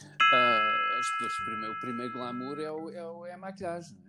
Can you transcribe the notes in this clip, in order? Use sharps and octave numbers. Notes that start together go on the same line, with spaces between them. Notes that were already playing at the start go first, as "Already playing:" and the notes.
E6 G#6 C7 D#7 E7 F#7